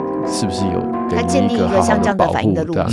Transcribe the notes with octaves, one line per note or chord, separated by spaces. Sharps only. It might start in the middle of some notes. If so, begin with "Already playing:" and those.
Already playing: G2 D#3 G3 C4
D#4
B2 E4
F#3 A#3 E4
B2 F4
F#3 A#3
A#2
G3